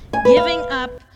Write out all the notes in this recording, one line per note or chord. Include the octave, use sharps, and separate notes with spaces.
G#5
B4
F5